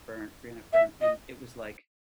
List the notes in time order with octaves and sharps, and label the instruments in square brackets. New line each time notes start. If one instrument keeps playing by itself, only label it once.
[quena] E5
D#5